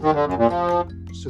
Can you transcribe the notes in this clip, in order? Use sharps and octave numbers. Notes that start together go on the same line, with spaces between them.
D#3
D3
F#2
A#2
F3